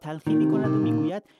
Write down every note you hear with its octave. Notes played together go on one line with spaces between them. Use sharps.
A#2 D#3
C3
C3
C3 D#3
A#2